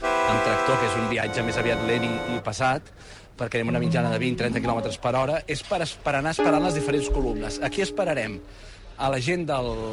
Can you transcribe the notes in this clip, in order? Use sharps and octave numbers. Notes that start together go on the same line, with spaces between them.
B3 E4 G4 B4 C5 E5
E2 D3 F3 F#5
A#4
E3
E3
B5
F#4
A3
C4
G#5
C#5
D4 G#4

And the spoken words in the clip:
amb tractor, que és un viatge més aviat lent i, i passat, perquè anem una mitjana de 20-30 km per hora, és per, per anar esperant les diferents columnes. Aquí esperarem a la gent del,